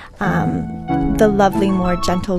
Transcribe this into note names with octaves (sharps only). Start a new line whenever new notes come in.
E2 E3 A3 F#5
C#2 C#3 E3 C#4 E4 F#5
A1 A2 A3 E4 A5
C#6
E6
C#6
C#6